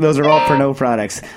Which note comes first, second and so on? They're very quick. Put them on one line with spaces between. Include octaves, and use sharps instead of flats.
E5 D5 A#5 C5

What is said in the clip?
Those are all Pernod products.